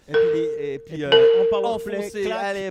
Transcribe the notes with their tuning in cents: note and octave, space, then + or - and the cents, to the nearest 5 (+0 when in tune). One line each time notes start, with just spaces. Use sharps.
A#4 -40
A#4 -25